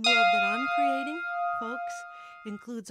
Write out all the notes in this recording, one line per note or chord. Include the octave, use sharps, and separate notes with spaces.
F5 D#6